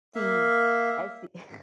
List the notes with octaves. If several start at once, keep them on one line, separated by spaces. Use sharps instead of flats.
A#3 E5 F5